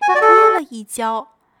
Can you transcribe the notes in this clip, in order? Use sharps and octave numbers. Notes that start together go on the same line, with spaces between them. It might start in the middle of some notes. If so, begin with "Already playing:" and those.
G#5
F#4
D5
A4